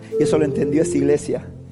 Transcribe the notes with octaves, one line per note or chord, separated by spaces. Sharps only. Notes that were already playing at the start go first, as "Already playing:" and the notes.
A4
G4
A4
F4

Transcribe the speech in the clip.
Y eso lo entendió esta iglesia.